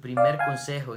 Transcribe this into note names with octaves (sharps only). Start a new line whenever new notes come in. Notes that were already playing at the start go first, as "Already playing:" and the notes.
D5 F5
F5 G#5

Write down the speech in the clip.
primer consejo